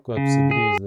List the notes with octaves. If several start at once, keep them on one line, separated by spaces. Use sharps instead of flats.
C#3
G#4